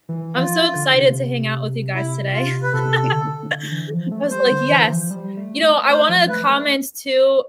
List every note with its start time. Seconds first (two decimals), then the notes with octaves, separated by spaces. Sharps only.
0.09 E3
0.36 F3 F4
0.75 D3
0.94 C3
1.94 E4
2.33 F4
2.63 B4
2.73 C3 A4
3.12 D3
3.52 D3
3.71 E3
3.92 F3
4.12 A3
4.31 G3 C5
4.51 D3
4.70 E3
4.90 F3
5.11 G3
5.37 A3
5.62 A3
5.90 A3 C5
6.09 F3
6.29 A3 B4
6.49 A3